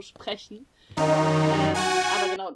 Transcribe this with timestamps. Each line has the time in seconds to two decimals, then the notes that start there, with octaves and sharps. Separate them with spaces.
0.97 F#2 D#3 D#4
1.74 F#4 F#5 G#5